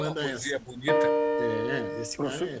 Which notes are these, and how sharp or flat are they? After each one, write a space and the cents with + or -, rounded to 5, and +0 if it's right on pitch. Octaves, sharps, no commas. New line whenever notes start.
D4 +0 A#4 +0 D5 +40